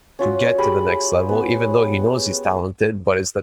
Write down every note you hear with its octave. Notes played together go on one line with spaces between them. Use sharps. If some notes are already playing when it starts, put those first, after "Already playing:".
C#4 F4 F#4
G4 G#4 B5
B3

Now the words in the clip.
to get to the next level even though he knows he's talented but is the